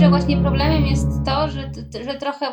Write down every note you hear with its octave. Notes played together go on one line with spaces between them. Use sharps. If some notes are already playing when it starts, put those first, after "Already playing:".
Already playing: D2 C#3 F3